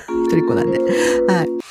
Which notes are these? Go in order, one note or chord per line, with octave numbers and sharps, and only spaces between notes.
A#3 C#4 F4 G#4
A4
A#4
C5
B4